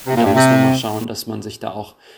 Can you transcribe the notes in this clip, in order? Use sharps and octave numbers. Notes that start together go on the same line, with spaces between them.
C3
A#2
G2
C3